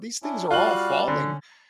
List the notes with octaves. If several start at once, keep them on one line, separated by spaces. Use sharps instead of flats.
C#4 D4 E4
G3 F4 F#4 F5 F#6 F#7
D3 C#4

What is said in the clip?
These things are all falling,